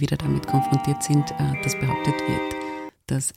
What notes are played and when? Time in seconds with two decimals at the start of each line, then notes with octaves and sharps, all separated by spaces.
0.17 G2 D#3 E3
0.48 A#3 G5
1.12 E3 A#3
1.54 G3 G#3 C7 D7
1.89 D#4 G4 C5 A#5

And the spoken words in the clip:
wieder damit konfrontiert sind, äh, dass behauptet wird, dass